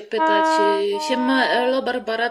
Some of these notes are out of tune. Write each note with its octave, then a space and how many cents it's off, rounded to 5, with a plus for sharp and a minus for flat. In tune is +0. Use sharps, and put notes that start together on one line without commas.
D#4 +40
D#4 -25